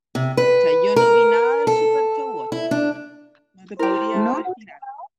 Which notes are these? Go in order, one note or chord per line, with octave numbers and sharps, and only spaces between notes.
C3
B4
A#4
A4
E4
D4
E4 G4 A#4 C5